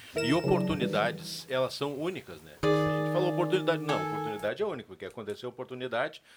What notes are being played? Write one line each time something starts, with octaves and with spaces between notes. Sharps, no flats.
D#2 E4 A#4 A#6 E7
C#3 E3 F#3 D4
D#3 E3 G3
D#3 G#4 D5
A4 G#5